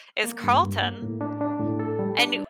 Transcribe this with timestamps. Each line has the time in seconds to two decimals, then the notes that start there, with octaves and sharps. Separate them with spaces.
0.24 A#3
0.44 G2
0.63 G2
0.82 A#3
1.02 A2
1.21 D4
1.41 D4
1.60 A2
1.79 A4
1.99 G3
2.19 D4